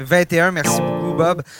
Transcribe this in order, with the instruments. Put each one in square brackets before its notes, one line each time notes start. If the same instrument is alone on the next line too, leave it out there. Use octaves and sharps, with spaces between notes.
[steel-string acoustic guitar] A#2 D3 [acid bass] F3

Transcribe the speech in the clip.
21, merci beaucoup, Bob.